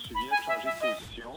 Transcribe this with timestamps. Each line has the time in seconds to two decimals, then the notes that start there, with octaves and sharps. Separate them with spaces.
0.15 B5
0.31 G#5
0.48 E5
0.65 E5
0.81 D#5